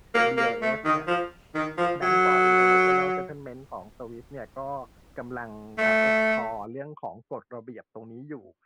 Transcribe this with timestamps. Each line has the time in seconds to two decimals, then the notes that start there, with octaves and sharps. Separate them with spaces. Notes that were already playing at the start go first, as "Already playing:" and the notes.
0.15 A#3
0.37 A#3
0.62 A3
0.85 D#3
1.07 F3
1.55 D#3
1.78 F3
2.02 F#3
5.78 A3